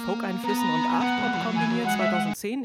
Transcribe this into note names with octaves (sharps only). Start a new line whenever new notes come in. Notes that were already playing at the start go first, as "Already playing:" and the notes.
Already playing: A#3
B3 A#5
A#5
G#5
B3 F#5
G#3
A#3
E3
F#3
E3 G#5
F#3
G#3 F#5
E5
F#5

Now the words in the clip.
Folk-Einflüssen und Art-Pop kombiniert. 2010